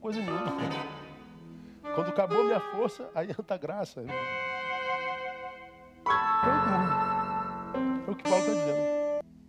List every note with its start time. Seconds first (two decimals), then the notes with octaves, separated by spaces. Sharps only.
0.12 A2 A4
0.28 F4 F#4 D5 D#6
0.46 B3 C#4
0.58 D#3 F#3 G#3 A#3 B3
0.70 D3 B3 D#4 F#4 B4
1.84 D4
2.30 G#4
2.55 G4
4.09 C5 F#5
6.06 A4 A5 B5 C#6 E6 G#6
6.43 F#1
7.74 C4
8.25 D4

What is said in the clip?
coisa nenhuma. Quando acabou minha força, aí entra graça. Então eu durmo. É o que Paulo está dizendo.